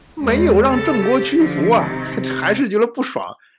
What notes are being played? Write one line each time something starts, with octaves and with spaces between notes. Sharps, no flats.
E2 G#3
C#3 A4
G4
D3 F3
C3 D#3
C3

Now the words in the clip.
没有让郑国屈服啊，还是觉得不爽，